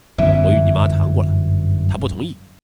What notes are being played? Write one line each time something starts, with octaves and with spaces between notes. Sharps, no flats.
G1 F#2 E3 E5